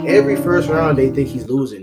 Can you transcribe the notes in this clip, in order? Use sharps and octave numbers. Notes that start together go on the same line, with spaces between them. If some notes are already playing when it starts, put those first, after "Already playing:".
Already playing: E3 D#4
C#4
C#3
D4
E1
D4
D#2 D4
E3